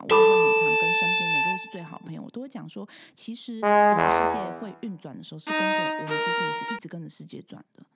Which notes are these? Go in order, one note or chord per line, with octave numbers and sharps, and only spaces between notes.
A4 A5 B5 D6
G#3
E2
D#4
A#4